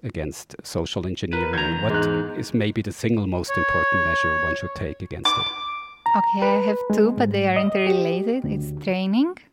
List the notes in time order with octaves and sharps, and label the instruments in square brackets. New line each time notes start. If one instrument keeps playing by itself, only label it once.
[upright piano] A#4 [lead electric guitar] B4
[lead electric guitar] E2 A#5 [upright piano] G6 G#6
[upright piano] G#2 F#6
[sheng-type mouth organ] C#5
[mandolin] D6
[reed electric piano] A#5
B4
G#3
G#2
D#5
G4
D2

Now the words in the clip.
against social engineering? What is maybe the single most important measure one should take against it? Okay, I have two, but they are interrelated. It's training